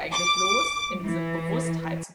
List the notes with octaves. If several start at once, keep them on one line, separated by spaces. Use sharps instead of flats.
D6
E3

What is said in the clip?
eigentlich los, in mhm. diese Bewusstheit zu